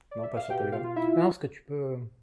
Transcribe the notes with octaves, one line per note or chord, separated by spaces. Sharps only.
D5
E5
F5
B2 G4 G5
F4 F5
F4
E4 E5